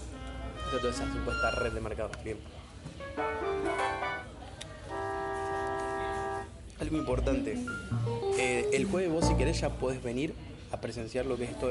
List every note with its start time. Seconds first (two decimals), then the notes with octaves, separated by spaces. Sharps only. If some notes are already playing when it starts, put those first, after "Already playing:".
0.13 C4
0.56 D#5
0.94 C#4
1.30 F6
3.00 C#5
3.17 D4 A4 D#5 F#5
3.41 F4 G4 D6
3.63 D4 E4 F4 F#5
3.78 C5 D5 G5 A5 B5 C#6
4.01 D5 F#5 B5 D6
4.89 E4 G4 A#5
6.81 G1
6.94 D#5
7.11 A#1
7.28 C#4
7.53 B3
7.68 F6
7.91 A#2
8.07 A#4
8.22 G4
8.40 G5
8.57 G#4
8.77 G3
9.22 A#1 D4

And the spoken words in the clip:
Esa es toda esa supuesta red de mercado. Bien. Algo importante. eh, el jueves vos si querés ya podés venir a presenciar lo que es todo